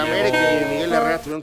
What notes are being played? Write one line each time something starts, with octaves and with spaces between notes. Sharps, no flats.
D#4
D#4
D#4
A#3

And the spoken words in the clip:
llegó- América y Miguel Herrera tuvieron